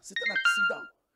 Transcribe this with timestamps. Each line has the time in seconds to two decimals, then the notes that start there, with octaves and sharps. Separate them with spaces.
0.16 A#6
0.26 C7
0.36 G6
0.45 F6